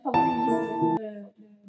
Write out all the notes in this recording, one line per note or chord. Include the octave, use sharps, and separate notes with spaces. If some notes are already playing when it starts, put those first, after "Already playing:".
E3 A5
A#3 E4
E3